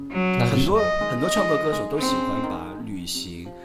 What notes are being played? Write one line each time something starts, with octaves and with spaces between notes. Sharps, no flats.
F#3
D#5
D#5
C4